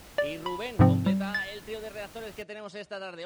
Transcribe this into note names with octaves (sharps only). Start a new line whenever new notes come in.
D5
B5
G#2 C3 F3 C4
G3
A6